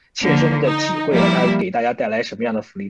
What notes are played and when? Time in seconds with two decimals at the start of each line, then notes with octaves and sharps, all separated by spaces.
0.23 D3 F3 A#3
0.66 D#4
1.10 F3 G3 A#3 E4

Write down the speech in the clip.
切身的体会啊，它给大家带来什么样的福利？